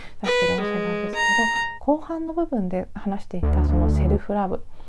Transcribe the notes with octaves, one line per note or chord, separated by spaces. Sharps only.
B4
G#3
A#5
D2
D2